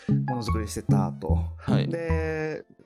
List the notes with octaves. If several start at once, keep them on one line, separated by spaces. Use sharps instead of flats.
C#3 G#3
G#5
E2 C#6
C#3 G#3
E2
C#3 G#3
E2 B5